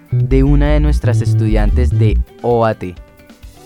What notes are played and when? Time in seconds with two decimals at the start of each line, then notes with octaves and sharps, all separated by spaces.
0.12 B2
0.31 G1
0.48 G1
0.69 G#1
0.81 A#1
1.04 A2
1.26 A2
1.51 F1
1.73 D2
1.92 A2
2.11 A#1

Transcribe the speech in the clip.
de una de nuestras estudiantes de OAT.